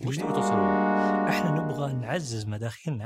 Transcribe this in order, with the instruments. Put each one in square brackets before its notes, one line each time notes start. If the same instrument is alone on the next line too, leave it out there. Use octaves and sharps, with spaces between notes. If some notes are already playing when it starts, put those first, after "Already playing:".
[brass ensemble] G3 G#3 A#3 D4 F#4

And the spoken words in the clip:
وش؟ تبي توصلوا له؟ إحنا نبغى نعزز مداخلنا.